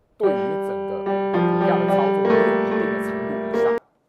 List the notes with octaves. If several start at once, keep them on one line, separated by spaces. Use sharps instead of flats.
G3
G3
F3
G3
G3
A#3
A3
A3
A#3